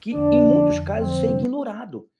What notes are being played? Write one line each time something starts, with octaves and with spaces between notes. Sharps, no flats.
F2 D3 F3 D4
F2 D3 F3
F2 D3 F3
F2 D3 F3 C4
C3 G3 D4 F4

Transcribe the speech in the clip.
que, em muitos casos, é ignorado.